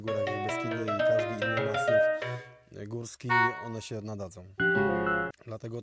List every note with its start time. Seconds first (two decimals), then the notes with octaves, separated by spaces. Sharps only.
0.08 C#5
0.27 F#4
0.49 E4
0.71 D#3
0.88 E5
0.99 D#4
1.19 F4
1.42 C4
1.57 C#3
1.74 F5
1.87 D#4
2.22 B2
3.30 F#4 A#5
4.60 F3 C#4 D4 G4 F5 F#6
4.75 G#1 C#3 G#3 C#4 F#4
4.88 F3
5.06 E6 F#6